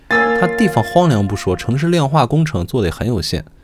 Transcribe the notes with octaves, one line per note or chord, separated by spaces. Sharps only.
A#3 C#4 F4 G#5 E6 A6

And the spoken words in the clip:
它地方荒凉不说，城市亮化工程做的也很有限，